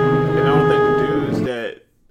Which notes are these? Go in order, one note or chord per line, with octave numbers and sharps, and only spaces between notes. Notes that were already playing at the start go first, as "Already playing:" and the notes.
Already playing: E2 C3 D#3 G#4
G#4
A2 F3 A3 D4